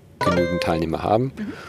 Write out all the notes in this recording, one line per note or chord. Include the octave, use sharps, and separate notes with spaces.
B4
D5
A#4
C5